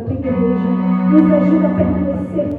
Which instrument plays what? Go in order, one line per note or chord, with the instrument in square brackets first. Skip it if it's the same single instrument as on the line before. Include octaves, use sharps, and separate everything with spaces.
[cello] F#3 B3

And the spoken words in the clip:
tua igreja. Nos ajuda a permanecer